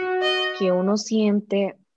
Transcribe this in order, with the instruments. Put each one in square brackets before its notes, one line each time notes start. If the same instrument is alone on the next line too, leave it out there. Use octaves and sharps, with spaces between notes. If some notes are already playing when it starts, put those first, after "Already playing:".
Already playing: [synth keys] F#4
[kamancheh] D#5